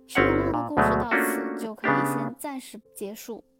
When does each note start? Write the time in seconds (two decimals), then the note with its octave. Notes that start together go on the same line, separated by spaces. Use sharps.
0.15 G1 C4 C#4 C#5 F#5
0.54 A#2
0.77 D2 B2 F#3 G#3 A3
1.11 A3 A#3 C#4 D4 F4 F#4
1.84 C#3 B3 D4 G4